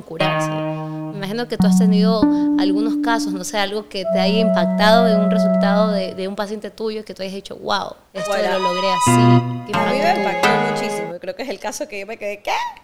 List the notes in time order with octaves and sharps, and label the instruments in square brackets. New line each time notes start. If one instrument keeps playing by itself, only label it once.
[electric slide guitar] D#3 D#5
[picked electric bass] F#3
D4
[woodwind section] F#3 E5
[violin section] D#5
B5 D#6
[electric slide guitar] B2 F4
[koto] F3 [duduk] G#3 [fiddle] G#4 C#5
[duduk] D#3 [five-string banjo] G#3 [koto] B3 A4 G5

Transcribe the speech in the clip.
curarse. Me imagino que tú has tenido algunos casos, no sé, algo que te haya impactado en un resultado de, de un paciente tuyo que tú hayas dicho, wow, esto Bueno, lo logré así. ¿Qué a impacto mí me tuvo? impactó muchísimo y creo que es el caso que yo me quedé, ¿qué?